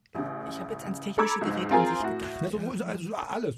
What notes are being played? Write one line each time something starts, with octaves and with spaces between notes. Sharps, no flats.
A1 C#3
A4 A#5 B5 D6 E6 G#6
C#2 G#2
C4 F4 G#4 A#4 G#5 A#5
A2 F#4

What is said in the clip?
Ich habe jetzt ans technische Gerät an sich gedacht. Ne, so, also alles.